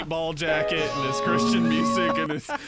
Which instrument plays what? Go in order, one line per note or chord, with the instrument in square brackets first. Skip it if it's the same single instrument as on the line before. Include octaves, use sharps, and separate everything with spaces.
[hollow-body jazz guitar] G#4 B4 D#5
[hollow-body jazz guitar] B1 A#2 [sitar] G#3 C#4
[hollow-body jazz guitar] B2 A#3 G4
[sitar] C#4